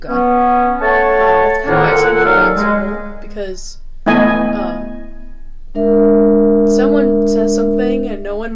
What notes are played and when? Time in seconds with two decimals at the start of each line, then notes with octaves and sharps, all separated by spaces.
0.09 B3 C#4
0.80 A3 C#5 F#5 A5
1.68 F2 A2 D#3 A#3 F#5
1.86 A#2 A4 F#5
2.24 D#2 F#3 D5 E5 F5
2.55 G#3
4.06 A3 B3 E4 D#5 G#5
5.75 G#3 D4 A#4 E5